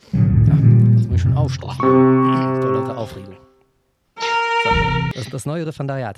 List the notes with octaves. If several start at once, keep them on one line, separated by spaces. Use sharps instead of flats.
G#1 B2 D3 F#3
C2 F2 A2
D3 E3 G#3 C#4
A#2 F3 G3
F2
C3
C3 C#6
A#4
E2 C3